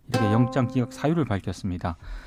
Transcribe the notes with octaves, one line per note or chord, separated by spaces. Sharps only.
C4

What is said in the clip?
이렇게 영장 기각 사유를 밝혔습니다.